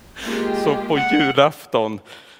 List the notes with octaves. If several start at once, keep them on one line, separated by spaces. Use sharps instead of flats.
G#3 A#3 F4 G4
F#5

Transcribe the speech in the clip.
Så på julafton